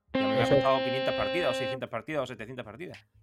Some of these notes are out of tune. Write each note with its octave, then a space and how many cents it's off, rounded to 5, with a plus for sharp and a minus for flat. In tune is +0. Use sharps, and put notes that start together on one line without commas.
C4 +15